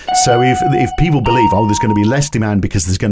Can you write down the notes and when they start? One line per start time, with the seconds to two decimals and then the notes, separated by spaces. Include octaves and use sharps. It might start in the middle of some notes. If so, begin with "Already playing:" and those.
0.08 F#5
1.26 A#5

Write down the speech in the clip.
So if if people believe, oh, there's going to be less demand because there's going